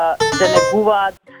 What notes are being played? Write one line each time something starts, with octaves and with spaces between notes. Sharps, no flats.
A4
D4
D#4
C5